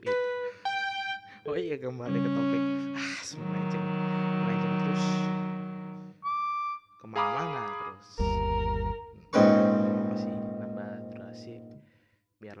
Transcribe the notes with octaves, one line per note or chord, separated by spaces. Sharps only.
B4
G5
A4
C#3 G3 C#4
D#3 F#3
D6
G#4 F5 A#5 B5 D6 D#6
G1 D#2 G3 A#4
A#1 G#2 C4 C#4 B4 C#6